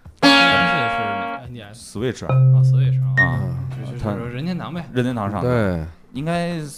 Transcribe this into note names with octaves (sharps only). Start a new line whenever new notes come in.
A#3 C#4
C3
A#6